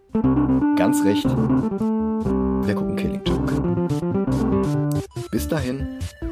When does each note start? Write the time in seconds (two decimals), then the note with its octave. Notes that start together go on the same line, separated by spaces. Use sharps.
0.15 A3
0.24 C2 C3 C4
0.36 D4
0.49 C4
0.61 D4
1.25 D2 C3 C4
1.38 A3
1.50 C4
1.63 A3
1.71 G3
1.80 A3
2.25 C2 C3 G3
3.26 C2 C3 F3
3.38 D3
3.51 D3
3.64 F3
3.77 F3
3.90 D3
4.02 F3
4.14 G3
4.27 C2 C3 C4
4.40 A3
4.52 G3
4.65 D3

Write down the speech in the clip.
Ganz recht. Wir gucken Killing Joke. Bis dahin,